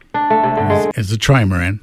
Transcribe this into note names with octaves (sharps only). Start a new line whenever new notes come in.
D4
A3
C3
D3
G#3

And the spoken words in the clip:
And It's, it's a trimaran.